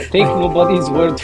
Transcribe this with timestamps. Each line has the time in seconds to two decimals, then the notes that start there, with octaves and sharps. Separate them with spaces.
0.19 F3 A3 C4 G4
0.56 F3 A3 C4 G4
0.94 E4 A#4 E5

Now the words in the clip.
take nobody's word